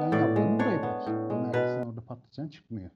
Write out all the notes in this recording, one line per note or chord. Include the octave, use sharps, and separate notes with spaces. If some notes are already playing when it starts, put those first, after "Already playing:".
Already playing: B3 D4
A2 D5
G#3
D4 C#5
B3
A2
G#3
B2 B4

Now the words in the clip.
Ben yavrularımı buraya bırakayım. Ama ertesi sene orada patlıcan çıkmıyor.